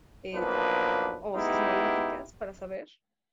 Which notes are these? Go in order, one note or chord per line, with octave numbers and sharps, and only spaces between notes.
B1 F3 A#3 D4 B4
G#3 B3 D#4 E4 G4